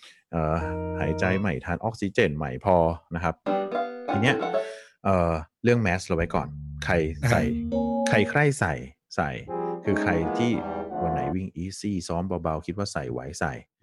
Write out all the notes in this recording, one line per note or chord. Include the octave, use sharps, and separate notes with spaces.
F2 D#4 A#4
A2 C#3 D#4 B4 C#6 E6
F#3 G3 B3 D4 G4
B3 F5
C#4 F4 G4 F#5 G#5
C4 C#4 E4 F#4 A4
F3 A4 F#5
A4 C#5 E5
E3
D2
E2 A#3
A#3 C4 A#4 C#5 G#5
F3 G3 C4 G#4
G#3 A3 C4 C#4 D#4
E3 F3 G#3 A#3 B3
E2 G#2 G3
G#1 D2 D3 F3 A3 F#5